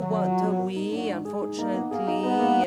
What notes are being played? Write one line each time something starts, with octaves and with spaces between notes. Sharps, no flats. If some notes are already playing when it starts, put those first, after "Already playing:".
Already playing: D#3 F#3
B3
F4
B3
A#4
D#4
F#3 D4
G#3
G#4
D#4
A#3 D#4
B3
A#3 G#4
D#4
B3 D#4
A#3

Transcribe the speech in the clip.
what we unfortunately